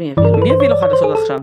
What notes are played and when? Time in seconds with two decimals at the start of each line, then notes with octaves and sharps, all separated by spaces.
0.17 G2 E3 D5
0.25 A#4
0.34 A4
0.42 B4
0.50 C5
0.60 C#5
0.71 D5
0.83 C#5
0.93 C5
1.04 G#4
1.15 A4